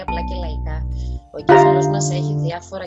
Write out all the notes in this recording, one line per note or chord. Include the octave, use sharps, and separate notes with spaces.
B1 A5
D3 D#4 F4 G4 C5 E5 F5 A#5